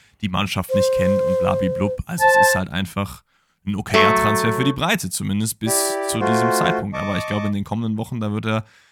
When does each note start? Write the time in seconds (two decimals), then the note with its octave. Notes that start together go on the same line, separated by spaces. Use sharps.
0.70 C5
2.20 C5 A5
3.94 F#3 A3
5.67 E4 G4 D5
6.20 A3 F4 F#4 C5
6.93 D#5 A5 C#6 D6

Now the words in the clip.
die Mannschaft nicht kennt und blablablub. Also es ist halt einfach ein okayer Transfer für die Breite, zumindest bis zu diesem Zeitpunkt. Aber ich glaube, in den kommenden Wochen, da wird er